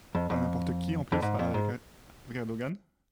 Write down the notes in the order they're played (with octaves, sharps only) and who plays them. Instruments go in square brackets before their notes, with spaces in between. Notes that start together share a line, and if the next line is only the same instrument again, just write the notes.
[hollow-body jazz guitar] F2
F2
F2
G#2
F2
G#2